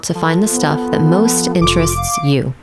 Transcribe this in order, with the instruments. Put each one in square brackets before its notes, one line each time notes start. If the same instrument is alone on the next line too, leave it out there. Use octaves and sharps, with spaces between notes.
[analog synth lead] F3 [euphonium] A4
[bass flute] B3
[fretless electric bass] F1 [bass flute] F4 [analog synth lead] D6
[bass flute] F5